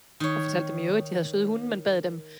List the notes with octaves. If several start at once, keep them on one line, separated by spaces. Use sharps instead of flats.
D#3 C#5